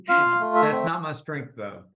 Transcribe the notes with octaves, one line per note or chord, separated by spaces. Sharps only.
F4 F5
A3
E5
C4